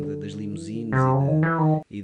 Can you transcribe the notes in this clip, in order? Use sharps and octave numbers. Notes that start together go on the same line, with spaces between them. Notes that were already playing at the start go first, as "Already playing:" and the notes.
Already playing: D3
E3
D3
C#3
C3
C#3
D#3
E3
D#3